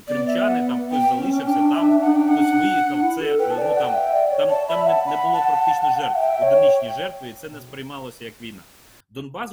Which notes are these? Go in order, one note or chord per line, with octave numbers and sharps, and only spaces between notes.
B3 D5
E5
F#5
G5
C#4
D4 G5
E5
F#5
G5
F#5
D4
E4
A4
B4 G5
A5
D5 G5
F#5
E5
D5
C#5
D5 A5
E5 B5
F#5 A5
B5
A5
E5 G5
C#5